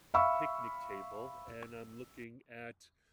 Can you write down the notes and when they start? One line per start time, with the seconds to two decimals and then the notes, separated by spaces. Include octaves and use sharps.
0.14 E5 F5 B5 C#6 E6